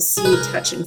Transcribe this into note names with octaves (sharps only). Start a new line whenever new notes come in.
G#4
B4
A#4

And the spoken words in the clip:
see, touch, and